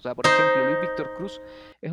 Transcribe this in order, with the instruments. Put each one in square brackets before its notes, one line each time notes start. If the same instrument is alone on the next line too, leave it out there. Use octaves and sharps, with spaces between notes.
[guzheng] D#4 C5